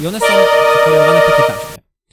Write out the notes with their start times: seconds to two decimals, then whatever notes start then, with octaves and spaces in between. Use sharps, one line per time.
0.20 A#4 D5 D#5